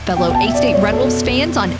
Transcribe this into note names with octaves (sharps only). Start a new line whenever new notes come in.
B2 G5
G5
A5
E5
D5
C#5
B2 A4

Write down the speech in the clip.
fellow A State Red Wolves fans on